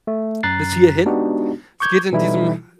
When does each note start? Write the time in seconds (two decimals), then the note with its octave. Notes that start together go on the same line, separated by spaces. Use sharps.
0.07 A3
0.43 F#2 A#5 F#6 A6 C7
1.06 G#3 B3 D4 D#4 F#4 G4
1.80 C#6 D6 G6 G#6
2.12 B2 E3 G3 D#4 E4 A4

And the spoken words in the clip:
Bis hierhin. Es geht in diesem